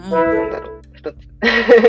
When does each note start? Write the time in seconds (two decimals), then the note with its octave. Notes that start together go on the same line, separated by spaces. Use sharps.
0.11 E4 B4
0.32 A4